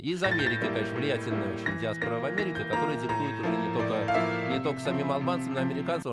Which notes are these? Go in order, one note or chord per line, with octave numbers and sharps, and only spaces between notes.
A2 A#6
A6
G6
A6
G3 A#3 E4
A2
G3 A#3 E4
E3 A#6
A#3 F4 A#6
E3 A#6
G6
A#3 F4 A#5
A2 A#5
F3 A#3 E4
A2 D5
F5
F3 A#3 E4 E5
C3
F3
C4
C3
F3 C4